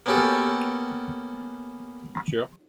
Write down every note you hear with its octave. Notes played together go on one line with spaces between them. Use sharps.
A#3 B3 C#4 F#4 G4 A4